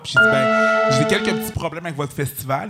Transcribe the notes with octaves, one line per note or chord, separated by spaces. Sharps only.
A3 A4 E5 F#5 F6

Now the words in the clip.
Puis j'ai dit, ben, j'ai quelques petits problèmes avec votre festival.